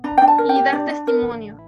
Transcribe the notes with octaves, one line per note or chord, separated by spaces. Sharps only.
D4 A#5
D4 G5
A5
A#4
G5
G4
D4 D5
D4
A#4